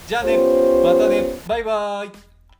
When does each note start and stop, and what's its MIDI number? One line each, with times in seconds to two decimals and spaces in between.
0.23 1.35 59
0.23 1.35 61
0.23 1.35 65
0.23 1.35 67
0.23 1.35 72